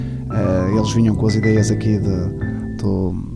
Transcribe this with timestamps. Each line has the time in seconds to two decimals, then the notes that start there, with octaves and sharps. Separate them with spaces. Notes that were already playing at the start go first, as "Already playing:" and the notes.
Already playing: C2 B2 A3
0.30 B1 A2 F#3 E6
0.44 D6
0.59 C6
0.72 D2 C3 E3 B5
1.15 C2 C3 F#3 A3
1.29 B6
1.43 B6
1.56 A1 G2 E3 A3 A6
1.99 D2 C3 E3 G3
2.41 A1 A2 G3 C4 A6